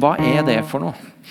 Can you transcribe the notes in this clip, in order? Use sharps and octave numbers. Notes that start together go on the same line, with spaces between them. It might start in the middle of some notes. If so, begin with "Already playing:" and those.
D#3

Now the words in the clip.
Hva er det for noe?